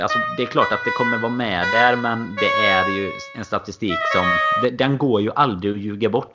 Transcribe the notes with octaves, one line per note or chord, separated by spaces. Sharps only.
D#5
B4
B4
B4
C#5
E5
D#5
C#5
D#5